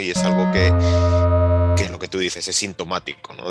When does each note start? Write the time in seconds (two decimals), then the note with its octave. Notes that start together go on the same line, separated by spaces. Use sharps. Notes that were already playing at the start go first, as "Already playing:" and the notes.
0.16 F#3 D#5
0.57 F2